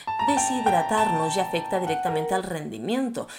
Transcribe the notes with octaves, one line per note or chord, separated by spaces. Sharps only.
A5
A#5
A5
G5
G5
A5
F#5
A#4